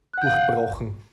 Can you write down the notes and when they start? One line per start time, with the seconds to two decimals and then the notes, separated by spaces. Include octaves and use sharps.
0.13 F#6
0.18 F#5
0.22 G6
0.26 F5